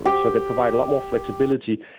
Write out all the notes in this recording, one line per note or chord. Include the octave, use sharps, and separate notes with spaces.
G4